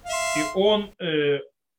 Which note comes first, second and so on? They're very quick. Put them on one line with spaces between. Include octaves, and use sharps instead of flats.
F5 E5 C6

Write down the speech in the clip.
и он, э,